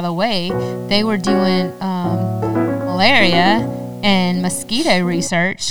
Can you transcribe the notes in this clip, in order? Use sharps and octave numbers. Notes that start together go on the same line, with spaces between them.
B2 F#3 F#4 B4
C#4 F#4
A2 F#3
E4 A4
B3 E4
C#4
C#4
B3 E4
C#4 F#4
B3 E4
B2 F#3 C#4
C#4
B3
E3 C#4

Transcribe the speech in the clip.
the way. They were doing um, malaria and mosquito research,